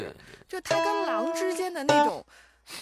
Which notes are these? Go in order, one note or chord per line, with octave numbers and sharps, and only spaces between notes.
E4
D4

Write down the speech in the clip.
对，就他跟狼之间的那种